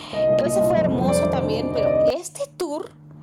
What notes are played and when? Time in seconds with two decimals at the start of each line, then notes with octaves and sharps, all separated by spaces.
0.13 C2 D#5
0.29 A#2 D#5
0.45 A#2
0.60 C2
0.77 F2
0.92 F2
1.02 C5
1.08 C3 D5
1.24 D#3
1.39 D2
1.55 D2
1.72 C3 D#5
1.78 D5
1.85 D#3 D#5